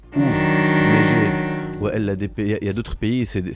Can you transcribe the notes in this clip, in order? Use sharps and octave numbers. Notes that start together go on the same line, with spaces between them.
D#3 F#3 D4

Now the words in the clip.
ouvrent Megel, ou elle a des pays, il y a- il y a d'autres pays, c'est des,